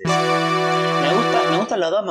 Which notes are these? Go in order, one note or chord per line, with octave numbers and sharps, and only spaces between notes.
E3 F#4 D5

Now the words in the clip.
eso. Me gusta, me gustan los dos, me